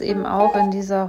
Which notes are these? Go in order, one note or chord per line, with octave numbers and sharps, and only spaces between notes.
D4 G#4
F4 A#4 G#5
G#5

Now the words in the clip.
eben auch in dieser